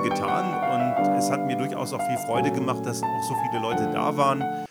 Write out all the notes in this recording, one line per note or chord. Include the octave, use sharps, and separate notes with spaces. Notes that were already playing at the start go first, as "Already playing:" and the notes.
Already playing: D#3 G3 B3 D4 C#6
G5
F#5
F#5
F5
E5
D3 G3 B3 D4 F5
F5
F5
F5
A#2 F#3 A3 C#4 G#5
A5
A5
G#5
G5
D3 F3 A3 F#5
F#5